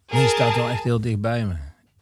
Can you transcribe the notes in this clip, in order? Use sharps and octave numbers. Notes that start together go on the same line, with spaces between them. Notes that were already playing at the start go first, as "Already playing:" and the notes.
G#4 A#4 A5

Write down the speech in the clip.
Nee, staat wel echt heel dicht bij me.